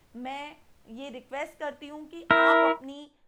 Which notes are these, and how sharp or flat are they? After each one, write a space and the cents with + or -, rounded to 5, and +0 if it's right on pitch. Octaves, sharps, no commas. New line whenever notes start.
E4 +0 A#4 +5